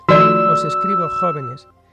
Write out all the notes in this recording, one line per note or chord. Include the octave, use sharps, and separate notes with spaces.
D#3 F3 A3 F#4 D5 E6